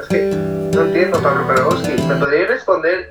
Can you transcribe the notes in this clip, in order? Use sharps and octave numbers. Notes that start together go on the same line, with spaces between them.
G3
G2 E3
G3
E2 B2 G3 B3
A3 C4
C4 E4
B3 D4
D2 C3 E3 C4 E4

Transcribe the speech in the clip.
Es que no entiendo, Pablo Pedagowski. ¿Me podrías responder?